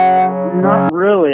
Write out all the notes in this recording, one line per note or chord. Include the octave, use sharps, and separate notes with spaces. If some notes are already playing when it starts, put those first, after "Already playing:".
Already playing: C#3 F#3 C#4 F#4 F#5
C#3 F#3 C#4